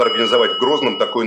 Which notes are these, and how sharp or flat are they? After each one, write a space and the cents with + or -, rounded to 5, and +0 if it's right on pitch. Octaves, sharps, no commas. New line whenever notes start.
E6 -35